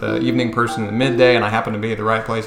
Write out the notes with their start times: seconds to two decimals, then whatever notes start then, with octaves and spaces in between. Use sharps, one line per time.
0.08 E4
0.69 G5
1.02 F4